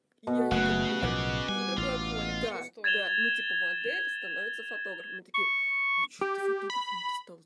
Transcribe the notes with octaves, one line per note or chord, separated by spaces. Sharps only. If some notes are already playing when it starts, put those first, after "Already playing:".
B2 B3
F#1 C#3 A3 F#5
B1 A2 F3 F#5 D6
G3 G#5
A1 F4
C#7
G#6 A6 E7 F7 G7
C#6
G4
B5